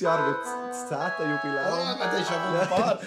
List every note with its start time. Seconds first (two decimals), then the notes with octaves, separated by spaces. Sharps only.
0.05 E4 A4 B4 C5 D#6
0.45 B3
1.00 C#5 E5 G#5
1.76 D#5
2.00 G#4 A#4 D5 F#5 G#5
2.27 E5 G5 B5 C#6 E6